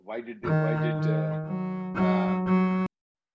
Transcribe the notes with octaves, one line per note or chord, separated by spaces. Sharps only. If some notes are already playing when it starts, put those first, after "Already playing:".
D#3
D#3
F#3
F#3
F#3